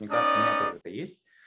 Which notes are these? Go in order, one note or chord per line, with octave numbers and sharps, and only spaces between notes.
B3 C#4 D#4 D5 D#6